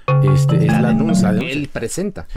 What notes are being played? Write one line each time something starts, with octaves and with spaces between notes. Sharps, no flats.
C#3
C#3
E3
A3
A3
F#3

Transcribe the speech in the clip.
este, es la, denuncia, que él presenta.